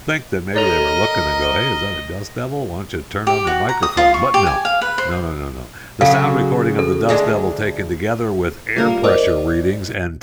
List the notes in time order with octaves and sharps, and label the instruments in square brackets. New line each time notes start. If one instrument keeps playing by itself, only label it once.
[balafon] A4 C#5 [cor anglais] A#4 [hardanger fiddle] D#5
[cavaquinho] G4
F#4
A#5
D#6
F4
C#6
G4
G#5
F5
B4
C5
[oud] C#3 F#3 [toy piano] A4 F5
[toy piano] A4
[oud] D2 G#3 D4
[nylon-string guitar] G3 A#3 A#4 [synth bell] F4
[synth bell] A#4 C5 D#5 [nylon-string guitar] D5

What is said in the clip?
think that maybe they were looking and go, "Hey, is that a dust devil? Why don't you turn on the microphone?" But no, no, no, no, no. The sound recording of the Dust Devil taken together with air pressure readings and